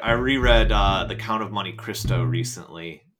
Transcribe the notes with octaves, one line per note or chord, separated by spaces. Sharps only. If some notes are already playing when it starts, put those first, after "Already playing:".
A#1
F1
A2
B2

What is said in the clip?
I reread uh, the Count of Monte Cristo recently,